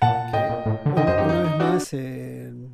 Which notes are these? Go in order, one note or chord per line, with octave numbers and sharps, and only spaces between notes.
A#2 F#5 A5
A2 D#5 G5
A#2
A2
D3
D3 D#5 G5
F#2 C5 D#5
F#2 D#4 G4
D#4
D#4
D4 F#4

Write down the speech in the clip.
que un- una vez más eh,